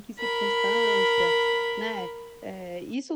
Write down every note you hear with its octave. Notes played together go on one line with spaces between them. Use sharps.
A#4 B5